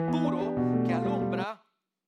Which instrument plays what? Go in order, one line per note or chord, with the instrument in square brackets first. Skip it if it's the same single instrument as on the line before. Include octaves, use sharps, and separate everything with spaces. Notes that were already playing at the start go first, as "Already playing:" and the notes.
Already playing: [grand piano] E3 E4 B4
B3
D4
G4
B2
A3
F4
G3
G3